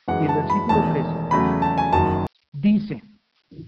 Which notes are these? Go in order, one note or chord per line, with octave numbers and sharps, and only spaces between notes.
F#2 E3 G#3 F#5
A5
B5
E1 E2 D#3 A3 A5
E2 C#3 F#3 A3 B5
A5
G#5
F#1 F#2 D#3 F#3 A5